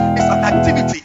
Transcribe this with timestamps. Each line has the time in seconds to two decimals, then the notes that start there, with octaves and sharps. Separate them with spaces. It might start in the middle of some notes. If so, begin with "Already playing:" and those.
Already playing: E2 B2 G#3 F5 G5
0.19 E5 F#5
0.51 E2 B2 G#3 E5 F#5